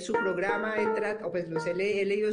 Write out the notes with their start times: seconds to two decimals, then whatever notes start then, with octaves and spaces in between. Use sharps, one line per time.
0.14 A#4
0.49 A#4
0.78 A#4
0.85 A4
1.56 A#4